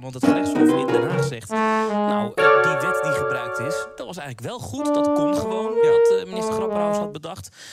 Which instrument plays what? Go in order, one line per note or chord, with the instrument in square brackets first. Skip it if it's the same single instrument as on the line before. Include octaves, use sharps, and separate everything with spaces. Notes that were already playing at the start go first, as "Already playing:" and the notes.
[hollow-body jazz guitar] C#4 D4 A#4 D#5 E5
B3 D#4 F#4 A#4
C3 E4 B4 C6
C#4 F4 F#4 G#4 A#4 B4
C#3 E3 A#4
[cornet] A3
G#3
[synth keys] F#4 A4 C#5 D5 D6 F6
[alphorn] D4
A3
A#4
A3
G#3